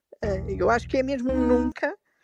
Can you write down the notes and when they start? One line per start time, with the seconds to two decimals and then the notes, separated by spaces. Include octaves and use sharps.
0.24 B1 E2
1.29 C#2 C4 C#4 D#4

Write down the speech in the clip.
eu acho que é mesmo um nunca,